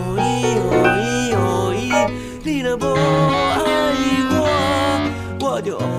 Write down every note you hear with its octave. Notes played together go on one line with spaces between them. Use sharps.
A#4 G5 G#5
F#4 A4 A#4
B3 D#4 F4 F#4 A4
G5 D#6 F#6 G6 D7 E7
B3 G4
D5 D#5 G#5 A#5 F6 C#7
D#3
C#4 F#5
C4
D4 E5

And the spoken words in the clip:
蝇乌蝇乌蝇。你若无爱我，我就乌